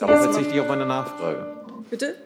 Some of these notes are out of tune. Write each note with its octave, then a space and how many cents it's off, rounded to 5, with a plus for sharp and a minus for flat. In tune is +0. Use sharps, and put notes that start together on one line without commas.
D4 +5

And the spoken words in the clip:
Darum jetzt verzichte ich auf meine Nachfrage. Bitte?